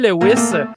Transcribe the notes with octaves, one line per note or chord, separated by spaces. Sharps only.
A2 A#3
C4
A3 A#3
A3